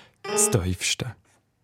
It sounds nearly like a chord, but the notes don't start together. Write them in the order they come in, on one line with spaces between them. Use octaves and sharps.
G4 G#3 A3